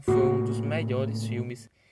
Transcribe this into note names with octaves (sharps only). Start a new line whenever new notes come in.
A2 C#3 A#3 F#4